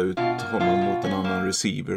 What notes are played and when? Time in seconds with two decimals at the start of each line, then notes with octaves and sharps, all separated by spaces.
0.17 B2 F4
0.38 A#3
0.60 B2 F4
0.81 B2
1.04 C#4
1.24 A#3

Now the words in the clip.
ut honom mot en annan receiver